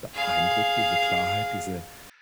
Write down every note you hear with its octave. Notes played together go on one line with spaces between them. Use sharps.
G#4 F5